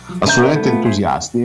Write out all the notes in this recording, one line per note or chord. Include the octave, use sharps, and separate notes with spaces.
F3 F#3
D3 C#4 E5 A#5 G6
A#4 D#5 E5
G3 A3 B3 A4
F4
G#4 C5 E5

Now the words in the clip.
assolutamente entusiasti.